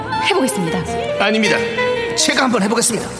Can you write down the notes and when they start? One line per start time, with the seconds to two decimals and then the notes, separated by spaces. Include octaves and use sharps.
0.12 A5
0.38 C5
0.51 G#4
0.67 A#4
0.87 A#3
1.09 D5
1.46 A#4
1.78 B4
1.96 A#4
2.20 D#4